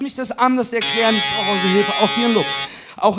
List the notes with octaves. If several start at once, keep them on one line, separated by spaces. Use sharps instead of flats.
C#4 G#4